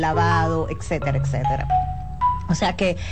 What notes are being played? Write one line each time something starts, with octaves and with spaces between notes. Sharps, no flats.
G#2
C#6
C#3
G#5
F#5
B5